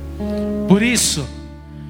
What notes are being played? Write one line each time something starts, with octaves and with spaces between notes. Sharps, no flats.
G#3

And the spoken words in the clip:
Por isso,